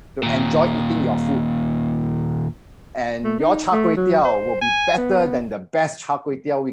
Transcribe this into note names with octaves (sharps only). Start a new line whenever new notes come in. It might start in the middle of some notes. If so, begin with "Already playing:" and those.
D#2 A#2
A3
D#4
A3
F#3
C5
G#5
B3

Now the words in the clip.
to enjoy eating your food. And your char kway teow will be better than the best char kway teow we